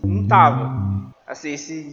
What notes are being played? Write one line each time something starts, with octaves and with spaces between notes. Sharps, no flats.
G2
A#2
C3
G2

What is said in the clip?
Não estava. Assim, esse